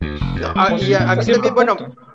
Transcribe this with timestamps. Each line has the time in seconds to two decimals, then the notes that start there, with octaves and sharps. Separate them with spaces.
0.01 D2
0.21 F1
0.36 E2
0.55 G3
0.69 A3
0.81 C3
0.99 A#2
1.27 G#3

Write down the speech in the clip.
No, a- Pues y a, mí también, bueno,